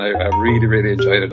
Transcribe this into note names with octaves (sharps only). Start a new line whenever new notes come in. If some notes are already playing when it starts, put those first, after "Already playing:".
F2
A#5
A#2
G4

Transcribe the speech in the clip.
I, I really really enjoyed it.